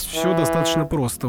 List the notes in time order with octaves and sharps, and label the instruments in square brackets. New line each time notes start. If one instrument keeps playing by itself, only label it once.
[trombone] E3